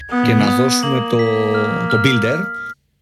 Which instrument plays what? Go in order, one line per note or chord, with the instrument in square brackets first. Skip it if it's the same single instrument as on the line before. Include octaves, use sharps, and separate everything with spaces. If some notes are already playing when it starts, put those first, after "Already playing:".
Already playing: [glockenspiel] G#6
[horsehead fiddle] B3 [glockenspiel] D#6
[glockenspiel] D#6
[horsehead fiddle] A#3 [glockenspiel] F#7
[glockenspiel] B6
F6
F6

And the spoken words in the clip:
και να δώσουμε το, το builder